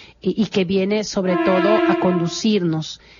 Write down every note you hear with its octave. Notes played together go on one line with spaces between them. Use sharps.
E4 F4